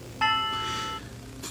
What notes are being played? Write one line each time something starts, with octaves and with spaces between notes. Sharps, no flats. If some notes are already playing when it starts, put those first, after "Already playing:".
A5 E6 A6 C7 F#7